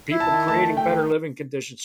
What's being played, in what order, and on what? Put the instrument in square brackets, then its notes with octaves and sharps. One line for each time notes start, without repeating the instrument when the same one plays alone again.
[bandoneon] E4
[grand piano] A5
[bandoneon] D#3
[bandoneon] A3 [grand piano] A5
[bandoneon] A3
[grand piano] G5
[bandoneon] D#3